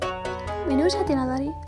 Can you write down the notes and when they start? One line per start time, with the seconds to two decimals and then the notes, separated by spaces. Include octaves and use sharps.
0.02 F#3 F#4
0.25 B3 F#4
0.47 G#3 G#4
0.70 C#4
0.93 E3 G#4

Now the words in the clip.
من وجهة نظري